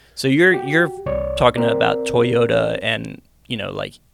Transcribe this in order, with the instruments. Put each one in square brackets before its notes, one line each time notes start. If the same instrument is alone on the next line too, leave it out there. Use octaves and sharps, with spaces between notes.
[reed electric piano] F#4 G4
C2 C#5 D5
C4 A#4 D5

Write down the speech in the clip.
So you're you're talking about Toyota and you know like